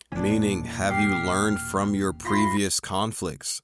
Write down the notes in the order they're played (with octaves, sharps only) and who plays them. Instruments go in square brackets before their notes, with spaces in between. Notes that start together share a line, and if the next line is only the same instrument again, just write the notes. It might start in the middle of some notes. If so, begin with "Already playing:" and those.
[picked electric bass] E1 A#2 E3 [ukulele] C#4 D4
[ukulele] G4 [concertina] F6 [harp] C7
[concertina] E4 F4 [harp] C6 A#6 B6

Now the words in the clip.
Meaning, have you learned from your previous conflicts?